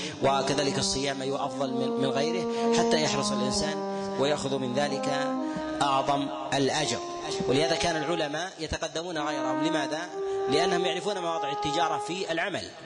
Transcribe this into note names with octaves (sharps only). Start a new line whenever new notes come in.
G3
G3
C4
A#3
A#3
A#3
G#3
G3
G#3
C4
D#4
F4
G4
G#4
D#4
G4
G#4